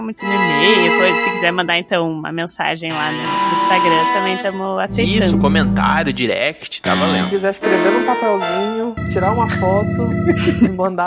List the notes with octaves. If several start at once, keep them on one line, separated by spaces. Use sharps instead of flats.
A#3 G#4 B5 E6 B6 C7
B2
A#2 G3 E4
B3
A1 G3
F#2
F3 A3 D#4
A#4
E5 F5 A5
E2 G2 A#2 E5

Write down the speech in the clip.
muito no e-mail, coisa. Se quiser mandar então uma mensagem lá no, no Instagram, também estamos aceitando. Isso, comentário, direct, tá Se valendo. quiser escrever num papelzinho, tirar uma foto e mandar